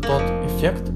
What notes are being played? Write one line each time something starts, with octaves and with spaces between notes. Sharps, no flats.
A#3
D#4
F3